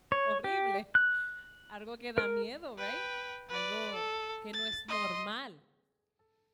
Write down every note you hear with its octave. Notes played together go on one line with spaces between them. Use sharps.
C#5
G4
F#6
A#4
B4 G5
B4 D5
A4
A6
D#5 C6